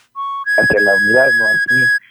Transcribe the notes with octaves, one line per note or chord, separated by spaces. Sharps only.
C#6
G#6
G#6
G#6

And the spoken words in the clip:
hacia la unidad, no así